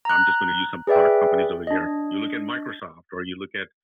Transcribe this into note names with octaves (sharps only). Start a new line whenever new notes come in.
A#5 F#6
G#4 B4 D5 E5 G5
D4 D#5